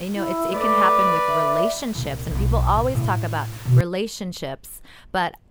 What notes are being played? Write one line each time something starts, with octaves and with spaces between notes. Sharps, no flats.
E4
A3 B4 D5
E5
C2 A#2
B1 E4
A2
A2
B2